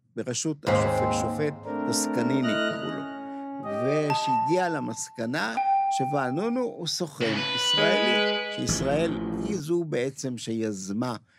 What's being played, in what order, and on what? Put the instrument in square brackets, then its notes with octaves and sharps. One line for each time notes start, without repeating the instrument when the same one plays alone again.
[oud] D#2 G#2 C4
[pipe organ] A3 C4 D4 A#4
A3 E4 D#5 F6 F#6 A#6
C#4
G4 D#5
[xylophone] A5
G5
[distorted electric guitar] A2 C#3
B4
[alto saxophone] G#3
[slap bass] A1 E3 F3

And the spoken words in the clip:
בראשות השופט טוסקניני, קראו לו. ושהגיע למסקנה שוואנונו הוא סוכן ישראלי, שישראל היא זו בעצם שיזמה